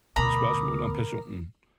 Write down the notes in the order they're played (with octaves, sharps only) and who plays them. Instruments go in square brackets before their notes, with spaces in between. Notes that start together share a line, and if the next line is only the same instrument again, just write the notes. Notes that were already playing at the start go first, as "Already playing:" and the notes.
[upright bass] D2 B2 [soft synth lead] A#4 [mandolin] A#5 B5 [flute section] D6 D#6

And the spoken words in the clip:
spørgsmål om personen.